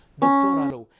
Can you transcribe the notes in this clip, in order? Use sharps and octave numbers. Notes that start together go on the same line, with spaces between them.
C#4